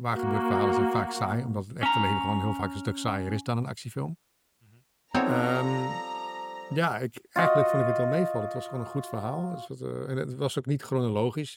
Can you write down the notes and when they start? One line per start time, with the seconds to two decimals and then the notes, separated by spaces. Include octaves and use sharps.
0.12 A#3 F#4
1.83 C#4 A#5
5.14 F3 G3 B3 C4 D#4 A4 C#5 A#5
7.36 F4 F#4 D#5